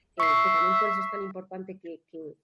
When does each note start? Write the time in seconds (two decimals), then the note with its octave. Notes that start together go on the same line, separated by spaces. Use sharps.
0.20 E5 C#6 C7